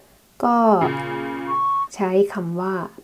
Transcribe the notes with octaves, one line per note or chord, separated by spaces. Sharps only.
A#2 C#3
C#6